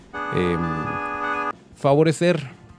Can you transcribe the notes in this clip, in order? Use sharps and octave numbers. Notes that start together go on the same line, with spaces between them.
B3 D4 G#4 F#5
A5
G#5
F#5
G#5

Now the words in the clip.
em, favorecer